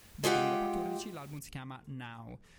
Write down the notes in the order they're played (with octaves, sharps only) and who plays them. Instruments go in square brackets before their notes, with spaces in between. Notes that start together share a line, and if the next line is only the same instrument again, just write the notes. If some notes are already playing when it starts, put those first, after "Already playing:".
[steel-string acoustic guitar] G#3 F4 G4 F#5 G5